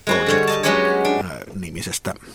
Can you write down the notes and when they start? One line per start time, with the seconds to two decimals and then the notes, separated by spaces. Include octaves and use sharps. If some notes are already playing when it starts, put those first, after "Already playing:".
0.07 G#3 C4 F#4
0.26 D3 G3 C#5
0.47 D#5 A5
0.63 F#3 G#3 B3 C#4 G4 C#5
1.05 D4